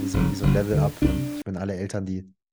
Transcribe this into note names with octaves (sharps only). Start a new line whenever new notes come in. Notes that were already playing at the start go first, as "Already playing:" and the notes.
Already playing: C#4
F1 F2 C#3
F#1 E2 C#3
D2 D3
C2 C3 D4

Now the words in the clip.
wie, so, wie so ein Level Up. Und ich meine, alle Eltern, die